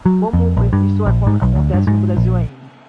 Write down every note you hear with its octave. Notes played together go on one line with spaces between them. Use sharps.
F#3
F2
A#1
G2
A#1
G#2
B1
D2
G2
G#2
A#1